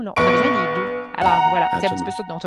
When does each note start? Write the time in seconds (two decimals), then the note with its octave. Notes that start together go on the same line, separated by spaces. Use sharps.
0.16 A#1 B3 C#6 D7
1.21 F#5 A#5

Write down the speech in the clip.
là, on a besoin des deux. Alors Ouais, voilà, c'est un petit peu ça dont tu